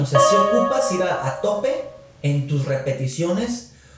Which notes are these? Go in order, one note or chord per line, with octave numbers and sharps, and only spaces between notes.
C#5 D#5